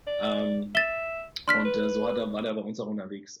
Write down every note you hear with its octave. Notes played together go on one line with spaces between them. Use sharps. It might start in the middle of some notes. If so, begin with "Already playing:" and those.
D5
E5 A6 G7
D4 C6 F6 B6
B4